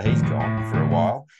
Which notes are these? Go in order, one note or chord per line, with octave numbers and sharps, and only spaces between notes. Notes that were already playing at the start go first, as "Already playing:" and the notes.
A2 D#3 F3
A2
A2
A2
A2 D3 E3
A2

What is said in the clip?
he's gone for a while.